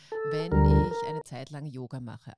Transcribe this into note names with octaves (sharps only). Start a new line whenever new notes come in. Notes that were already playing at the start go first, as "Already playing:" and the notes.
A4
D2 D3 G3 A#4
A#4
A#4